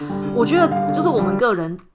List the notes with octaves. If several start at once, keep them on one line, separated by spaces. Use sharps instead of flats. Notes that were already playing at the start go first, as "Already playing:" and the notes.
Already playing: D3
G3
D3
D3
G3
G3 F5
D3
D3
G3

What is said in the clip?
我觉得就是我们个人。